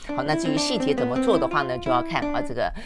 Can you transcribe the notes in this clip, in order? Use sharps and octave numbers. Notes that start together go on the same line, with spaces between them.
D4
E4
C4
D4
C4
B3
C4
E4
F4
E4
D4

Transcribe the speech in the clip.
好，那至于细节怎么做的话呢，就要看啊这个。